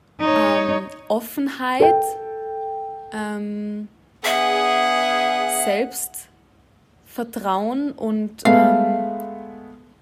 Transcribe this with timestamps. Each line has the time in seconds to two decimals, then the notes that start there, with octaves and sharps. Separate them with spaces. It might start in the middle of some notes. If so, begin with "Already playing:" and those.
0.20 D#4 C#5
1.80 A4 G5
4.25 B3 D4 G#4 E5 F#5
8.45 G#3 A3 B3 F5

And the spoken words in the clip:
Ähm, Offenheit, ähm, Selbstvertrauen und ähm,